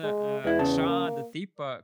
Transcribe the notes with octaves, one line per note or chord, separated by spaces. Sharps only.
G#3
E2 G#3 E4
C#3 A5
A#3